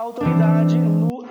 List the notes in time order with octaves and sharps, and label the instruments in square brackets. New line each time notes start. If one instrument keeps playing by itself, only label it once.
[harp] E3 C4 D4